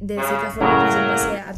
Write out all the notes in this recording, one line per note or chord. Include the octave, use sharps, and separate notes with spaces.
C#3
F#2 A2 C#3 F#3 A#3 A#4